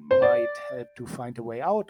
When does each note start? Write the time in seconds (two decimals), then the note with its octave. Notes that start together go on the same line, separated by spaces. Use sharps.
0.11 C5
0.22 D5